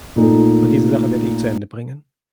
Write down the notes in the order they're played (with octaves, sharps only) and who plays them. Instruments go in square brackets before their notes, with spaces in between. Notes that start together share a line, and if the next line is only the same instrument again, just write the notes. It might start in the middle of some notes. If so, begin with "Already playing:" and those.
[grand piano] A#2 A3 D#4 A4